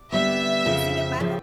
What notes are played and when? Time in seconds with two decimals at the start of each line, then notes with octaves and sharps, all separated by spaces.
0.12 D3 G3 B3 E5
0.66 F2 C#3 F3
1.20 C#3 F3